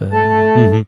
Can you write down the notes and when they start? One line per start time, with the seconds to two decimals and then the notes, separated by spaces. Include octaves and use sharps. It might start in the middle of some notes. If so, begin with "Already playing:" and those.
0.12 A3 A5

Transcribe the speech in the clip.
euh, Mhm.